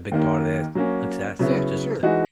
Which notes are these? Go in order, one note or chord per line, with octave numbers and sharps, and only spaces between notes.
D#2 D#3 A#3
F#3 A#3 C#4
C#3 F#3 B3 E4
E3 G#3 D#4 F#4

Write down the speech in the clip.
big part of their success. Yeah, just, sure.